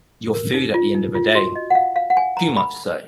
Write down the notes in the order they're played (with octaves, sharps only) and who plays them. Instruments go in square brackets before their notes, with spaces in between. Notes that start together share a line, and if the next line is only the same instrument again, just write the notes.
[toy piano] A#4
D#4
F4
D#4
F4
F#4
D#5
F#5
F5
F5
F#5
G#5
A#5
B5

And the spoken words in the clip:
your food at the end of the day too much so.